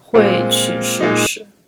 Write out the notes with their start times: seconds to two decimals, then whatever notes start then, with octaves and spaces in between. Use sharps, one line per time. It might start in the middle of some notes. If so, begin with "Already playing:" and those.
0.14 A#2 G#3 C4 F4
1.01 A#2 G#3 D#4